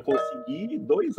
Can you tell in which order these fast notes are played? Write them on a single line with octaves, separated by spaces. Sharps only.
D#5 A#4 D5